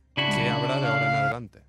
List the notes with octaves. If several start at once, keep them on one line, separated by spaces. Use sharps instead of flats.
C#3 D4 E4 F#4
F5